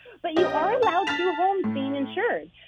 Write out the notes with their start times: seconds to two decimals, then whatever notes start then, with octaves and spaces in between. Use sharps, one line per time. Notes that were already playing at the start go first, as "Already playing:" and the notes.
0.37 A#1 C#4 G4 D#5
0.83 A5
1.07 A5 F6 A6 B6 F7
1.64 A2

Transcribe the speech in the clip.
But you are allowed two homes being insured.